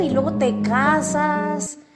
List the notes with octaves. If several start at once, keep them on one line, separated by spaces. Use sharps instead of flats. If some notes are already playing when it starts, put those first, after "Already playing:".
Already playing: A#1 C#5
G#2
G#2
G#1
F#3 D#5
F#3
G#3